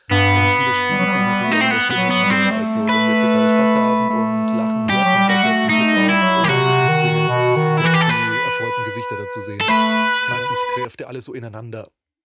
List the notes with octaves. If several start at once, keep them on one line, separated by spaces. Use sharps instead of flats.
G2 B3
G3
F#3
G3
F#3
G3
A3
D#4
C4
B3
B3
F#3
B3
G3
C4
A3
B4
A3
G3 G4
F#3
G3
F#4
A3
A3 D#4
G3
E4
F#3
D#3 G4
C3 F#4
D#3
B2
D#3
E4
E3 F#4
G4
A4
B4
A4
A3 B4